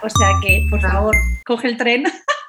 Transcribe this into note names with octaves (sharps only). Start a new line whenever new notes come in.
F2 D6
D2 E7
A#1 C7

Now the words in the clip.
O sea que, por favor, coge el tren.